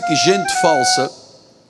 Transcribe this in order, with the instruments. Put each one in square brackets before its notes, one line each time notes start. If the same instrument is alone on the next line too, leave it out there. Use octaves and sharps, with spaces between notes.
[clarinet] F5
G5
F#5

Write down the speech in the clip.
que gente falsa